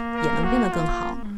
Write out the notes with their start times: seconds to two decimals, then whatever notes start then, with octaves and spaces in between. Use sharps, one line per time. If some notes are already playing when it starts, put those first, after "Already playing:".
Already playing: A#3
0.15 A#4
0.44 F#4
0.73 A#3 F4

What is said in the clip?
也能变得更好。